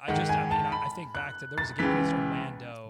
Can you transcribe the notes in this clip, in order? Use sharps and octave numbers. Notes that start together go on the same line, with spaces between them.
G#2 D#3 F#5
G#5
A5
B5
F#6
A6
C#2 C#3 E3 B6